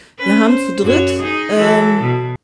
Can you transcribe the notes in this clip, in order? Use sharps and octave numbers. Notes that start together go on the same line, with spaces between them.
C#4 B4
C5
F#2 F#4 C#5
D#4 G#4 D#5
E3 F#3 A4
B2